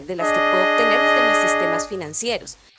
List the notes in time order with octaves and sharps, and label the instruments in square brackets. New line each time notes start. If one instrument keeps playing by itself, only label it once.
[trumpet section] D4 G#4 D#5